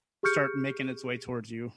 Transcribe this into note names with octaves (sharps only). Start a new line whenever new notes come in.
G4 G#4 C#6 F6 G6 C#7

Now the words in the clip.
start making its way towards you.